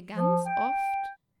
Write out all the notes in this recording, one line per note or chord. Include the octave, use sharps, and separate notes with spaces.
F3
G5